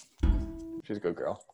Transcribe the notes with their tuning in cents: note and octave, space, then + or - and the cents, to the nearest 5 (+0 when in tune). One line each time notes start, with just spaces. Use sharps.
E4 -10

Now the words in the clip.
She's a good girl.